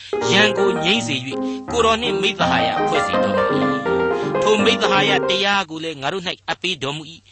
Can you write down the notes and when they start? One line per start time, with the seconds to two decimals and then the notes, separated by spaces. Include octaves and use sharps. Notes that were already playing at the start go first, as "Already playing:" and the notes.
0.13 G#4
0.21 A#2 G4 A#4
0.39 G#4 C5
0.57 G3 A#4 D5
0.63 A#3
0.76 D#5 G5
0.95 A#2
1.31 G#3 C4
1.68 D#2
2.04 D#3 G3
2.40 F2 D#5 G5
2.58 D#5 G5
2.76 D#3 G#3 D#5 G5
2.95 D5 F5
3.13 G2 C5 D#5
3.34 C5
3.37 A#4 D5
3.49 D3 G#3 C4
3.61 D5 F5
3.86 F2 G4 A#4
4.00 A#4
4.10 F4 G#4
4.22 D3 G3
4.34 G#4 C5
4.59 G2 A#4 D5
4.78 A#4
4.84 G#4 C5
4.95 D3 G#3 C4
5.07 G4 A#4
5.23 C5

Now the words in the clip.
ယံကိုငြိမ့်စေ၍ကိုတော်နှင့်မိသဟာယဖွဲ့စေတော်မူ၏ထိုမိသဟာယတရားကိုလည်းငါတို့၌အပ်ပေးတော်မူ၏